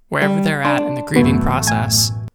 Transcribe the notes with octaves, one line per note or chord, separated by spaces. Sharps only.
G3
D4 C6
A1 F#2 B2 A3 B3
G#5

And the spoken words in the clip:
wherever they're at in the grieving process,